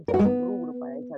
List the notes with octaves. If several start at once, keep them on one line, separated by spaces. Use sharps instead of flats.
A#4
F#4
G#3
B3